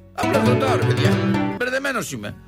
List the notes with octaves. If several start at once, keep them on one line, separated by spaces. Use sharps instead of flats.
B3 E4
A3 D4
B2
B2
B2
B2
G3
B2 E3
D4 G4